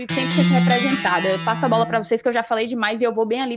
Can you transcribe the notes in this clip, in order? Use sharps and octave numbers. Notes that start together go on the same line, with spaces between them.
E3
F3
G3
E3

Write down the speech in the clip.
100% representada. Passa a bola para vocês que eu já falei demais e eu vou bem ali